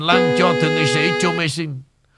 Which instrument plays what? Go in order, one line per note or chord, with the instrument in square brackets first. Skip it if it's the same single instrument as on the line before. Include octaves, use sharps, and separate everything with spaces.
[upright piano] B3 [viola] G#4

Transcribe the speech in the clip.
lang cho thượng nghị sĩ Joe Manchin